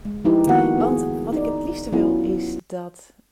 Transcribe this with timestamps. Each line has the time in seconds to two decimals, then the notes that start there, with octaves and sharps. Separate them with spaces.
0.05 G#3
0.24 F3 G#3 D#4 E4 G4 B4
0.47 D#3 A#3 B3 F#4 F#5
0.78 B3 G#4
1.32 D#4 D5
1.93 F#3 B3 C#4 E4 F4